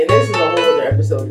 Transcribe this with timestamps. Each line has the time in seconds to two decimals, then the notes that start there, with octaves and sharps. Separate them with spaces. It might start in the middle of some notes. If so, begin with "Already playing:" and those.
0.09 C#5
0.34 A4
0.57 B4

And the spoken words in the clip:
and this is a whole other episode